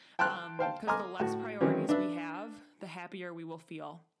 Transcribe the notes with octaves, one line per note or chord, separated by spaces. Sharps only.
G5 A5 C6 F6 F#6
C5 F5 G5 A5
D#5 G#5 A#5 C6 D6 F6
A2 F#4
D#3 E3 F#3 C4 C#4
D4 B4 E5